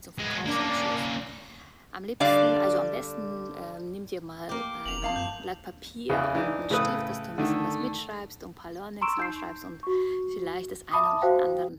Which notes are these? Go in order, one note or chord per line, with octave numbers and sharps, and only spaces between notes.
G#3 B3
A#3 C#4 D4 A#4 D5
D3 G3 D4 D5 F5
A#3 G4
F1 F7 F#7
F2 F5 A5
F#2 G6
E2 C#3
E3 D4 D#4
A2 C#3 A4 B4 D#6
D3 D#3 A3
A#5 C6 C#6 E6 D7 E7
D#4 G6 C7
F#4 C#6
E5 A5 B5 D6 D#6
F#4 C5 F5 G5